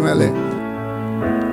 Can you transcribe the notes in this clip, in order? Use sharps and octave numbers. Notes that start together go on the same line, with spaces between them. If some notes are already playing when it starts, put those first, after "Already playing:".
Already playing: C3 E3 G3
C3 E3 G3